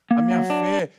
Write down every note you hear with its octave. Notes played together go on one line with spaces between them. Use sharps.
A#3
F#3
D4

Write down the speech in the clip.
A minha fé,